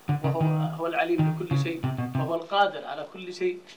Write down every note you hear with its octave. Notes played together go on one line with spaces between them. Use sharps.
D3
C#3
D#3
D#3
C#3
C3
B2
C3